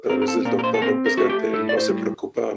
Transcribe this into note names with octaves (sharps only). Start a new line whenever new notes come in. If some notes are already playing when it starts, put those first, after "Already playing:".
C4 A#4
A#4
A4
A#2 A#4
A#4
C5
A4
C4 A#4
A#4
A3 F#4
G4
A2 A4
D5
C5
G3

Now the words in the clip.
través del doctor López Gatel no se preocupaba